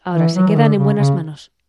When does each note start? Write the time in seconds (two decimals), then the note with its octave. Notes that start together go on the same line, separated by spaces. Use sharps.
0.14 E3
0.35 F#3
0.48 E3
0.56 D3
0.77 C#3
0.98 C#3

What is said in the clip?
Ahora se quedan en buenas manos.